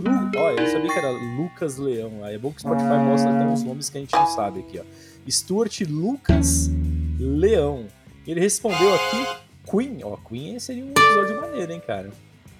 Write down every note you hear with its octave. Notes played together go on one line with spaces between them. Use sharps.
G3 B3
G#4 C6
D#4 E4 A#4 D5 F#5 G#5
G5 C#6 A6 A#6 C7
C#3 A#3
E3 G4 G#5
D#2 F3 G#3 C#4
G#4 C5 F5 F#5 C6 F#6
D5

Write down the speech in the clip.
Lu. Eu não sabia que era Lucas Leão. Aí é bom que o Spotify mostra até uns nomes que a gente não sabe aqui, ó. Stuart Lucas Leão. Ele respondeu aqui Queen, ó, Queen seria um episódio maneiro, hein, cara.